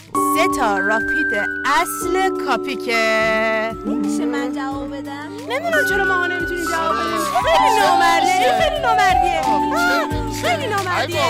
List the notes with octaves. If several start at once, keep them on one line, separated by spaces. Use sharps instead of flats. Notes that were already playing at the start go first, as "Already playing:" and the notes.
D4 G4 C#6
G6
G6
F#6
E6
D4 F#4 A4
E6
D4 A4
C#4 G4 F#6
F#6
F#6
E6
D6
C#6
B5
G5
C#4 G4 A5
G5
F#5
E5
F#5
G5
B3 D4 F#4 A5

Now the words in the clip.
سه تا راپید اصل کاپیکه میشه من جواب بدم؟ نمی‌دونم چرا ماها نمی‌تونیم جواب آره. بدیم. خیلی نامردیه خیلی نامردیه؟ خیلی نامردیه.